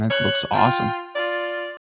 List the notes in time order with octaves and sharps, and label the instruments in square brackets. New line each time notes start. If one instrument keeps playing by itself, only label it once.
[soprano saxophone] C#5 [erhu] F#6
[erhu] F4 [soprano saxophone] G5
[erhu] F4 [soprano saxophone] D5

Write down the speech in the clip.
That looks awesome.